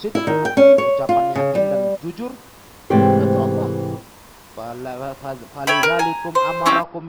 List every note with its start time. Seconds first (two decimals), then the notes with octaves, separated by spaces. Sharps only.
0.15 E4
0.27 D#3
0.45 G5
0.57 C#4
0.78 C#5
1.09 F4
1.35 C#3
1.55 G3
2.90 G#2 C3 E3 A3 G4 C5
5.67 C#5 E5 G5 B5
5.83 A#4
5.99 G#5 A#5
6.35 C5
6.66 C4 C#4 E4 G4